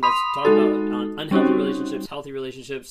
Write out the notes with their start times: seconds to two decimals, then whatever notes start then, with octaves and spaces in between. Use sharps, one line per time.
0.03 B5 C6 D#6 F7
0.45 G#3 D#4 F#4 A4
1.31 G3 C4 C#4 D#4 F#4